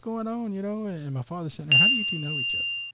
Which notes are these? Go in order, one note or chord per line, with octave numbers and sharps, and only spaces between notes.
F7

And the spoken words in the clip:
going on? You know, and my father's sitting there. How do you two know each other?